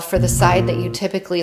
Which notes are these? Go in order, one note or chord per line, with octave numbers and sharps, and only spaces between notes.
A#2
C3
A#2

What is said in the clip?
for the side that you typically